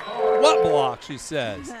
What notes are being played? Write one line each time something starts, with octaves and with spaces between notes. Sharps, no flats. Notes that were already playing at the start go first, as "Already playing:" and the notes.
A4 C5 F5 F#5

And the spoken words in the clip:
What block, she says.